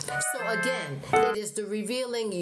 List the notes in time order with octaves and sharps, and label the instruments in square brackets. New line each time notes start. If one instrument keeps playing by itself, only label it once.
[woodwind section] D5 D#5 F#5
F3 A4 C5
[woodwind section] G#3 [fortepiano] A4 [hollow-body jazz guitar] F#5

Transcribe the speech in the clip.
So again, it is the revealing you.